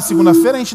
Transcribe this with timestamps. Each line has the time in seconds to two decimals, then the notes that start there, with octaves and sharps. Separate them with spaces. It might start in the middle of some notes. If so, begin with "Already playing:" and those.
0.09 E4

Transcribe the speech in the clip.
segunda-feira, a gente